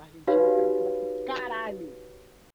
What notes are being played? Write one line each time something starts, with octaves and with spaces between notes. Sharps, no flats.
D#4 F#4 G4 B4 C#5 F5